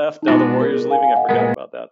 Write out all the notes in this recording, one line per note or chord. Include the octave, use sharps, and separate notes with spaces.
D#4
B2 G#3 B3 D4 F4 F#4
A#4
G#4
A#4
F5 G#5
F5 G#5
D#5 F#5
A#2 G#3 B3 A#4
B4